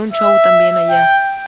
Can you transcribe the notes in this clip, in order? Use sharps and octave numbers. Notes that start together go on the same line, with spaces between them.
E5
G5